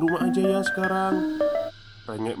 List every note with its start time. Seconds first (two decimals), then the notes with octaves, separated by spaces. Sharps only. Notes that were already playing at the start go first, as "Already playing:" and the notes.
0.08 G#6
0.21 B3
0.44 D5
0.66 G6
0.84 G#6
1.12 D#4
1.41 D5
1.55 E5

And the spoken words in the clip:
rumah aja ya sekarang. Rengek